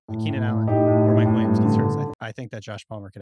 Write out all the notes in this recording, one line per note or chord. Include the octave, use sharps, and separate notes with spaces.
A2
A2
A2
A2 D#4 G4
A2
A2
A2
G2
D3
D3